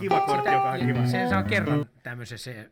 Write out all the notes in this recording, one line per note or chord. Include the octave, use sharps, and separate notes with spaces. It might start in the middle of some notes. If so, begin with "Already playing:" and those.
G4
G#4
G4
B2
B2
B3
G2
G#2
D3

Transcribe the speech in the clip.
kiva kortti, Sitä, joka on kiva. Sen saa kerran tämmöisessä